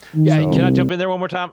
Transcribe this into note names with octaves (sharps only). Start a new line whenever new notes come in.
D#3
C2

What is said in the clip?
Yeah, so, can I jump in there one more time?